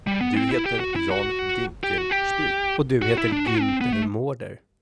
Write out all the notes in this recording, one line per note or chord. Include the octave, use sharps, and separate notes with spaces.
G3
B3
C4
E4
G4
F#4
E4
F#4
G4
F#4
G4
F#4
E4
D4
F#4
C4
B3
A3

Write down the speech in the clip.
Du heter Jan Dinkelspiel. Och du heter Günther Mårder.